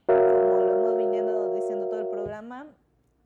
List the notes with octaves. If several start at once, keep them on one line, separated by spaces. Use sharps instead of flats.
F#4 A#4 C#5 E5 F5